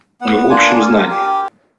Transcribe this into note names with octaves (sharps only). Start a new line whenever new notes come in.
B3 F#5
A#3 D4 F4 G#5
A#4
G4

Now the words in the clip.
в общем знании.